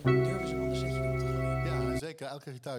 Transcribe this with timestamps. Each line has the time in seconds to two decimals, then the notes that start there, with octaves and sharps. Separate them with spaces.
0.05 C2 C3 F#4 E5 C#7